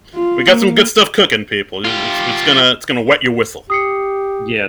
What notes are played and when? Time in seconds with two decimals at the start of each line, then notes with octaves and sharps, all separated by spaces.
0.15 F4
0.51 A#3
1.85 F4 G4
3.70 G4 D#6 C7 C#7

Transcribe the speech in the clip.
We got some good stuff cooking people. It's it's gonna it's gonna wet your whistle. Yeah.